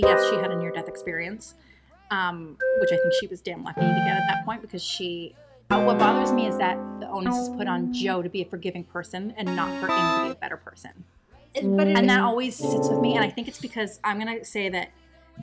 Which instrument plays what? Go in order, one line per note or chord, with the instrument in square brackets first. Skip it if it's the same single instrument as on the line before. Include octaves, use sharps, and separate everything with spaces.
[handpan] G4 B4 C5 D#5
[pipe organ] C5
[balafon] D#3 F3 A3 [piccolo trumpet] G5
[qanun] B2 C5 D6 [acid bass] G#3
[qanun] C4 D4 F#4
[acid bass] B3
[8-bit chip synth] C#4 A#5
[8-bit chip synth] C4 E6 [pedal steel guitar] E4 [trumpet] A5 [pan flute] D#6
[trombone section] G3
A#2 C#3 A#3 C4 D4 A4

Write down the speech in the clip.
Yes, she had a near-death experience, um, which I think she was damn lucky to get at that point because she. Uh, what bothers me is that the onus is put on Jo to be a forgiving person and not for Amy to be a better person. It- but it, and that always sits with me. And I think it's because I'm going to say that